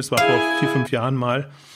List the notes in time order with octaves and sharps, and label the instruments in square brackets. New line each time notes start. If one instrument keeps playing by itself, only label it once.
[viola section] E4 G#4 G#5 [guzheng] F5